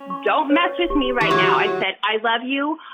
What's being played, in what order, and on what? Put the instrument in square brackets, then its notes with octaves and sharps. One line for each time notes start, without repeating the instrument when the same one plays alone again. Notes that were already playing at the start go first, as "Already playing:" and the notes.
Already playing: [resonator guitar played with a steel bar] C#4
[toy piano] C#6
C#5
G4
[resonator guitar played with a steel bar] E3
[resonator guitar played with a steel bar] F#3 [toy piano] G4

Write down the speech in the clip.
Don't mess with me right now. I said, I love you.